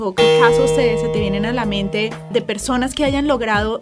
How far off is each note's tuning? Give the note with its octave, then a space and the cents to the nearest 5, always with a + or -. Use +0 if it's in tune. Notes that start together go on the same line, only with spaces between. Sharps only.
D#3 +25